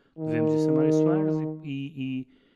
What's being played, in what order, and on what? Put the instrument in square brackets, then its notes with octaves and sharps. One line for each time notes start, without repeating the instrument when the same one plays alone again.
[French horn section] D#3